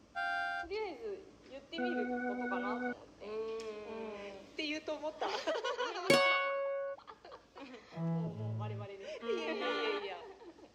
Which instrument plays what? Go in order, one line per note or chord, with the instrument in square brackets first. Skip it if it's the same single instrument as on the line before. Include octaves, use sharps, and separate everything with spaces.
[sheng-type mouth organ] F5 G5
[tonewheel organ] B3 F#5
[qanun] C#5 F#5
[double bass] E3
A2
[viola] A#3
D4 F4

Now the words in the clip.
とりあえず言ってみることかなと思って。うーん。って言うと思った。いもうもうバレバレです。やいやいやいや。